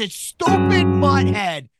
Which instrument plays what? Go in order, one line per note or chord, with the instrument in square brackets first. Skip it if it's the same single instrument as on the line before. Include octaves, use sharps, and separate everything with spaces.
[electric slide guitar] G2 F#3 C#4 G#4 F#5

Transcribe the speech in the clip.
its stupid mutt head